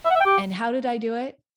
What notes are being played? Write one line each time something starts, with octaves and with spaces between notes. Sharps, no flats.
E5
F#5
E5
G5
G4